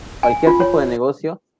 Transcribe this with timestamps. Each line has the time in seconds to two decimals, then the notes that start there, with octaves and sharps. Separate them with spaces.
0.23 G#5
0.47 F4
0.60 C#5